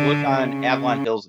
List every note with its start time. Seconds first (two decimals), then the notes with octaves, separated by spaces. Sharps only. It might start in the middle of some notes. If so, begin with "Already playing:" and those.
Already playing: D3
0.31 C#3